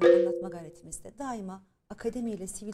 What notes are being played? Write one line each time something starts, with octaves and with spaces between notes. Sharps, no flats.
F4 B4 C5